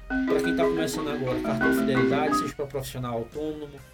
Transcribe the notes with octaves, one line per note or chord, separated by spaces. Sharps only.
C4
E4 G#4
C4
E4 G#4
B3
D#4 F#4
B3
D#4 F#4
A3
C4 E4 G4 A#4
A3
C4 E4 G4 A#4
G3
A#3 D4